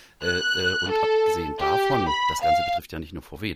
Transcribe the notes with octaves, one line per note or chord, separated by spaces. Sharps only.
F#6
A4
G4
B5
F5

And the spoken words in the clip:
Äh, äh, und abgesehen davon, das Ganze betrifft ja nicht nur VW.